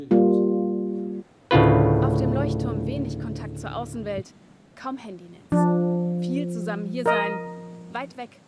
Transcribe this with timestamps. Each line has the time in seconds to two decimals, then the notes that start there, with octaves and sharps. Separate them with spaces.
0.11 G3 A#3 F4
1.51 D2 A2 C#3 F4 B4
5.52 F3 D4
7.06 A#4 D#5